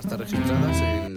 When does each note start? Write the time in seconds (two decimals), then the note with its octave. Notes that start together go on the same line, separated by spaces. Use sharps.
0.04 G3 G#3
0.34 A1 F#2 C3 B3
0.53 B2 D#3 G#3
0.68 E2 E4